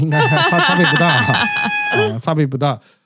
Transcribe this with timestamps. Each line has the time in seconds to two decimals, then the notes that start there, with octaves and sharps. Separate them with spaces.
0.13 A5
0.54 A5
1.37 G#5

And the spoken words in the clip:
应该差差别不大啊，啊差别不大。